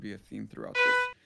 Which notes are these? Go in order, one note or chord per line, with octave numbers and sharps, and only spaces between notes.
B4